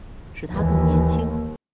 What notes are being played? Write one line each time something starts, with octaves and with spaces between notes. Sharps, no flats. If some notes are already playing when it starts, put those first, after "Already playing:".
D#2 E3